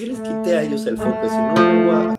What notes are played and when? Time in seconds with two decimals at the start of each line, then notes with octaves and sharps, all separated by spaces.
0.11 A3
0.99 A3
1.56 F3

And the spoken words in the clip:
yo les quité a ellos el foco, y si no los vengo a, a